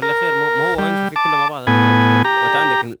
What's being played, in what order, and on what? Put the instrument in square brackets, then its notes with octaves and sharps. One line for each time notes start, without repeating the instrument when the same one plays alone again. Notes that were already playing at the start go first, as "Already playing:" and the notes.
[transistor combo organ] A#4
G3
A5 D6
A2 B3 G#5
G4 A#5